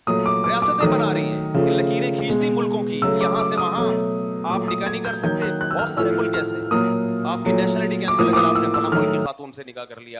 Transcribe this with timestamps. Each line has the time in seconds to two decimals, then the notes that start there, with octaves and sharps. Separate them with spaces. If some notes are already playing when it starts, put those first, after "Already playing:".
0.07 A#2 F#3 A3 D#6
0.26 D6
0.44 D6
0.62 D6
0.81 D#3 F#3 A3 D#6
1.54 C#3 F3 A3
2.28 B2 G#3
3.02 C#3 F#3 A3 E6
3.21 D6
3.39 D6
3.58 D#6
3.76 B2 F#3 A3
4.50 A#2 F#3 A3 D6
4.68 D#6
4.86 G#6
5.05 G6
5.23 D#3 F#3 A#3 G6
5.42 F#6
5.61 F#6
5.71 E6
5.79 F6
5.97 A2 F3 A3 E6
6.34 F6
6.71 A#2 F#3 A#3 D#6
7.45 A#2 F#3 A3
8.08 D6
8.18 A2 F3 A#3 D#6
8.33 D6
8.37 D#6
8.55 E6
8.74 E6
8.92 D#3 F#3 A3 F6